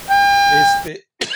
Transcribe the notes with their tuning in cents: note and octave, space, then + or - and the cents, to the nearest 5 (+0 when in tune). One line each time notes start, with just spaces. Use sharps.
G5 +40